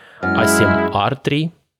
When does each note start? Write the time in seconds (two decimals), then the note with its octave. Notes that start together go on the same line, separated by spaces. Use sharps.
0.23 F#2 G#3 E4 F6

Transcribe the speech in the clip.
A7R3